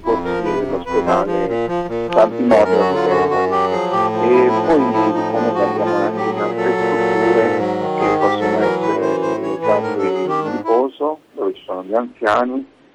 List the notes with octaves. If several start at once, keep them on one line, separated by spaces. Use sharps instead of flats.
F2 E4
F3 A#4
C3 B4
F2
F2 B4
F3 C5
F3
A#2
F3
A#2
F3
A#2
F#2 C#5
A#4
F#3
F#4
D3 F4
F#2 F#4
F#2 F#4
F#3 G4
F3 G#4
A2 G4
F3
A2 E4
E4
F3
D4
A2
E4
F3 E4
A2 D#4
F3 D4
A2 F#4
F3
F4
A2
F#3 G4
A#2 G#4
F#3 A4
A#2
F#3
A#2
G#2
F#3
D#3
G#2 G#4
G#2 G4
F#3 A4
E3 A#4
A2 B4
E3 C5
A2 C5
E3 C#5
A2 B4
G#2 A#4
F#3 A4
G#4
D#3 G4
G#2 D4
E4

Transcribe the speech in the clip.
corsie dell'ospedale San Timoteo di Termoli. E poi comunque andiamo anche in altre strutture che possono essere le case di riposo dove ci sono gli anziani